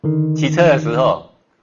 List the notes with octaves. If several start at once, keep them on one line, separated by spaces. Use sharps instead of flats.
D3 D#3 D#4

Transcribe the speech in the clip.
骑车的时候。